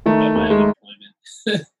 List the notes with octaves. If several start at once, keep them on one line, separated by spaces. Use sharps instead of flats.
D#3 A3
D#2
G#3